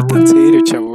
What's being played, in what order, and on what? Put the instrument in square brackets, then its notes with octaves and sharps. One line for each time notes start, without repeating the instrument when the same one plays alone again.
[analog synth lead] E4